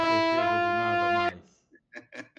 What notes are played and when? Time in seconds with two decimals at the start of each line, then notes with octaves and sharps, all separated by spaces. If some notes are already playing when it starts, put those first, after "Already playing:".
Already playing: E4
0.39 F4